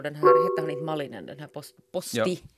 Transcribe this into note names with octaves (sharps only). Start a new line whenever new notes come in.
F#4 G4 B4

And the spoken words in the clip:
den här, hette han inte Malinen, den här post, Posti?